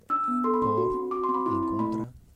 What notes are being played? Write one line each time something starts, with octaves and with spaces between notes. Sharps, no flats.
D4 E6
B3
A4 C6
B5
D4 C6
F#4
C4
F#4 D6
C6
C4
B5
E4 C6
E4
A3 B5